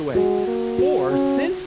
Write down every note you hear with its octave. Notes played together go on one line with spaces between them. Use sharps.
G#3 F#4
A#3
F#4
C#4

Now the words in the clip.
away. For since